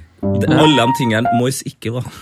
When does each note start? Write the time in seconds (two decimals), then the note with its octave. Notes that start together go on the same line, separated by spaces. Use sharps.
0.23 G2
0.47 D#3
0.63 A#5
1.25 F5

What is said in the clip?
Det, Alle de tingene Moyes ikke var,